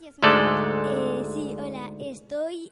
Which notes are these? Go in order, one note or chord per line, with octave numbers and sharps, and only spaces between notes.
D2 G#2 G#3 A3 A4 D5